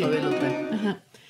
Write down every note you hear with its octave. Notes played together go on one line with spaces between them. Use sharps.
C4
D4
F#4
D#4
D4
D#4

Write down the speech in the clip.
todavía lo trae. Ajá.